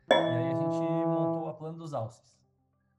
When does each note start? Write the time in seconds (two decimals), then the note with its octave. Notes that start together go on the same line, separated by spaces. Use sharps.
0.11 E3 D#5